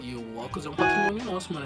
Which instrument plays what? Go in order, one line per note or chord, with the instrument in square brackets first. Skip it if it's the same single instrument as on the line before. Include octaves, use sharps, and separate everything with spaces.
[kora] E3 F#4 [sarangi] G#5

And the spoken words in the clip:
E o óculos é um patrimônio nosso, mano.